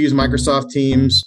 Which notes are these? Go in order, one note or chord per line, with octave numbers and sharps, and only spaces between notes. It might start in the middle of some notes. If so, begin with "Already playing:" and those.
C#2 B2 B3
F#2 C#3 B3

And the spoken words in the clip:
use Microsoft Teams.